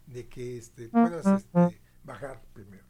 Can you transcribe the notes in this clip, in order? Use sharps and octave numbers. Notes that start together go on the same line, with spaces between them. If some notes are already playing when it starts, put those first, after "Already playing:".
A#3
G3
F3